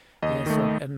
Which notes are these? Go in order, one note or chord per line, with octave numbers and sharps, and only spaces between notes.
D#2 D#5
D#3 A3